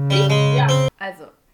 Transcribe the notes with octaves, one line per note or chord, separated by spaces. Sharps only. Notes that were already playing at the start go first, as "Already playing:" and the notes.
Already playing: C#3
G3
G#3
C4